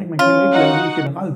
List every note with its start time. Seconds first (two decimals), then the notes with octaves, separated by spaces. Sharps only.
0.19 C#4 F4
0.52 D#4 F#4 F#5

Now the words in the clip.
ikke, man kan ikke lave nogen generel